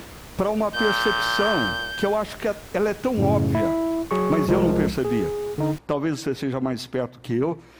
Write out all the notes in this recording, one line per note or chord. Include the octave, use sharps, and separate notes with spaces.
A#2 G6
F#2 A2 C#3
E4
F#3 G#4 C#6
C2 F3 G#3 A#4
G#4
D3 D#4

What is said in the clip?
para uma percepção que eu acho que ela é tão óbvia, mas eu não percebia. Talvez você seja mais esperto que eu